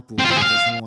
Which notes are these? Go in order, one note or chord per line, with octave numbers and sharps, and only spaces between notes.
C4
F4
C4
G#4
F5